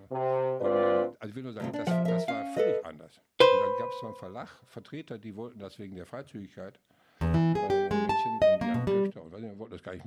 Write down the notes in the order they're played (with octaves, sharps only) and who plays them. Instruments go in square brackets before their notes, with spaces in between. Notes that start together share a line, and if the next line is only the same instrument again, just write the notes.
[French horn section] C3
D2 C4 F4 B4 D5
[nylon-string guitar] D2 C3 F3
D4
[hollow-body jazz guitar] F3 [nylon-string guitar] E5 F#5
[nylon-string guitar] A#4 E5
[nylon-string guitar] C#4 [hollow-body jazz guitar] F5
[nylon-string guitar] A4 B4 D#5
[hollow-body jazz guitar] B4 C5
[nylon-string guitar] E2
E3
G#4
G4
G#3
A5
D#5
A#3
B2
G3